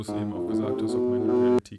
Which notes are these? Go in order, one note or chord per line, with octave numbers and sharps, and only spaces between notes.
G#2
F2
A2
C3
A2
B2
A2
B2